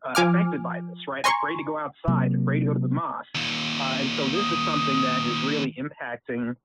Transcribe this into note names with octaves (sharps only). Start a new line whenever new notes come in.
F3 G#5 D6 F6
G#5 A#5 C6 C#6
C3 F#3 A#3
D#2 A#2
D#6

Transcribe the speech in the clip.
uh, affected by this, right? Afraid to go outside, afraid to go to the mosque. Uh, and so this is something that is really impacting